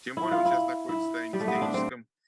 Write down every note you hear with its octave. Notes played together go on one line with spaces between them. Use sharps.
E4
F4
E4
E4
G3
A3
B3
C4
D4
C4